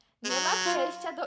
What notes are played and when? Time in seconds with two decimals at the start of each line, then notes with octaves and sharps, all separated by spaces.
0.25 G#3
0.29 F#3
0.65 F4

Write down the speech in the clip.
Nie ma przejścia do